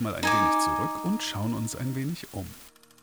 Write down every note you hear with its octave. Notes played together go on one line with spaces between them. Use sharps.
D#4 G#5 D6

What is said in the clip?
mal ein wenig zurück und schauen uns ein wenig um.